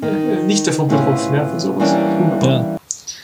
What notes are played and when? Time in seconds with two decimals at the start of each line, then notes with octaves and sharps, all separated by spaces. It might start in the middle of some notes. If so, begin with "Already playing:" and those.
0.02 D#3
0.89 A2 C3 B3 C#4 E4 F4
1.80 E3 G3 A#3 C#4 D4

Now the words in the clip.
äh, nicht davon betroffen, ja, von sowas. Wunderbar. Ja.